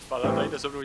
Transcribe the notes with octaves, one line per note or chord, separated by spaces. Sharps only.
A2 E3 G3 C4 E4